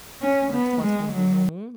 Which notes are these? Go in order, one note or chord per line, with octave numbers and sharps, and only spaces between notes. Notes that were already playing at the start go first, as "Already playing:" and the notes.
C#4
B3
G#3
F#3